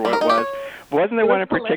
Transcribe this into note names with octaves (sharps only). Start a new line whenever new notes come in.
G3
A#4
D#4
G4
C#5